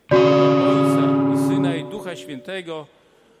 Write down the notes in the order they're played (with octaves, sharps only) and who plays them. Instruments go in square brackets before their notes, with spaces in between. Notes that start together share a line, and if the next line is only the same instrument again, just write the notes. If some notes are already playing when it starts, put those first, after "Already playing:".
[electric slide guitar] D3 C#4 F5 [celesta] F#4 D5